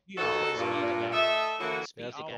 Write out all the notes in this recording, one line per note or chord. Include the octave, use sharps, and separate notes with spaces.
D#2 D#4 F#4 A4
G2 A#2
A3 A4 D#5 E5
D2 D3 E3 F#3 A#3 F#4